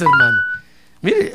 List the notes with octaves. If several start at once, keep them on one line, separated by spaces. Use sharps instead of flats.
B5
F6
F#6